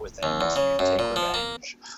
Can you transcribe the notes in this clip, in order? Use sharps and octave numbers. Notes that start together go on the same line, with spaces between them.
D#2
E2
C#3
F#2
A#2
F3
A#3